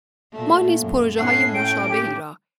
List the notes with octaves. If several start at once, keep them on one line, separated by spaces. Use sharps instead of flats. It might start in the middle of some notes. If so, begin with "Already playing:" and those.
A#2 A3
F#2
A2 C#4 F#5 C7
G5 D7
G4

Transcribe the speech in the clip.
ما نیز پروژه های مشابهی را